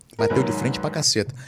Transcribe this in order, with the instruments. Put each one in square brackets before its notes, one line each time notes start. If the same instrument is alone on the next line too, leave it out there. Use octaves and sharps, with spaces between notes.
[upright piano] A#4
A#1 G#2 D#3 F#3 B4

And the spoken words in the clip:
Bateu de frente pra caceta.